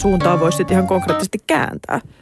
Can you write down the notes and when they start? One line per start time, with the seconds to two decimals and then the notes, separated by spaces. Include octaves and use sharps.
0.01 D1 G5
0.20 D3 C#4 D5
0.69 F#2 F5
0.90 G5
1.08 D#4 E6